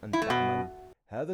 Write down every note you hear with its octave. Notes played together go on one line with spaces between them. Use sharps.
E4
A3
B2